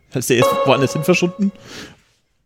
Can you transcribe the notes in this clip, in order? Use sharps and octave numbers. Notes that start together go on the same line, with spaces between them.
C#5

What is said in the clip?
Ist der jetzt woanders hin verschwunden?